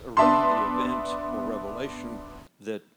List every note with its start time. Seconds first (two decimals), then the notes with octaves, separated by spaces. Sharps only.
0.17 B3 D4 E5 A5 C6